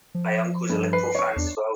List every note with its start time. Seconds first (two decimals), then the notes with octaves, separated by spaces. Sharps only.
0.15 F3
0.69 G2
0.93 B4 B5 C7
1.15 C#5 C#6
1.36 E2 D4